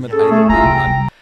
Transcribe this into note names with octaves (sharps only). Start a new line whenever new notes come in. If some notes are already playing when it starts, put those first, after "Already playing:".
C#4 G#4 A4 A5
A3
E4 F4 G#5 A#5 E6
C3 G#3 G5
G3